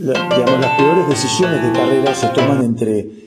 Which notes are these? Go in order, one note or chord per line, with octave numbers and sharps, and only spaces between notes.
F3 C5
D5
D3 C5
A4
F3
A2
E3
C4
F3 G4
F4
A#2 E4